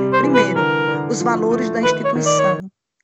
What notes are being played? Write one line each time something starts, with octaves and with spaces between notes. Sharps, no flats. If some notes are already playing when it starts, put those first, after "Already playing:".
Already playing: C3 G3
C5
E3
B4
D3 A#4
D3
F3
A3
D#3 B4
C#5
D#3
D5
C#5